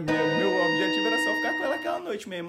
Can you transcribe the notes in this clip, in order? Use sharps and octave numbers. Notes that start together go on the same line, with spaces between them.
B3 D#4 B4 A#5